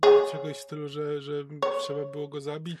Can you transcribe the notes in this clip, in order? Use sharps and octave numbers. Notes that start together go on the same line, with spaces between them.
G#4 C#5
C#5